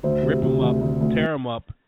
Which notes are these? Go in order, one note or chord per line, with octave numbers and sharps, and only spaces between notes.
D2 C5
C3
C3
D2
D2
D2